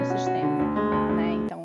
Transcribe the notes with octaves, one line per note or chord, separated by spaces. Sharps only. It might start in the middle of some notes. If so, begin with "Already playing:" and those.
Already playing: B2 C#4
F#4
F#4
D3
D2
G#3
D2
D2